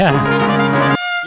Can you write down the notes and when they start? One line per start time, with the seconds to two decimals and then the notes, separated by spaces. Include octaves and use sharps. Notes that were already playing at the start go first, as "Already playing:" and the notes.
0.10 C#3 G#3 G#4
0.26 A#4
0.42 C#3 G#3
0.73 C#3 G#3 C#5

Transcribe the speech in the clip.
やった！